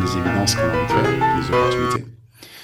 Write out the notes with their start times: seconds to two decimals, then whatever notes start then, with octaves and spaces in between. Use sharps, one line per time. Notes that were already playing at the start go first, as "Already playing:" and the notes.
Already playing: B2
0.25 A#2
0.57 C#5
0.73 B4
0.90 C3 E3 A#4
1.04 G#4
1.21 A4
1.52 B2 B4
1.63 C5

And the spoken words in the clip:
des évidences qu'on a envie de faire et puis des opportunités.